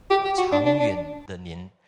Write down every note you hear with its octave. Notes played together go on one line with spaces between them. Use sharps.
G4
G4
F#4
D4
D4
D4